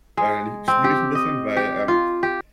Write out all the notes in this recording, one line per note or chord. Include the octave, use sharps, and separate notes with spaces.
G#3
C4
G4
D#5
G4
F4
G4